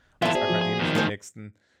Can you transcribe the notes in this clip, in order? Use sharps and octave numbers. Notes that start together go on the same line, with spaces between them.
E3 B3 F4 E5 A5
F#4 G#4 C5 D5
F3 F4 F#4
G#4
E2 D#3
A3 G#4 C5